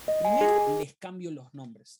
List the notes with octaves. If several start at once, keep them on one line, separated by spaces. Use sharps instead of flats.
D#5
G#5
G#4
G#4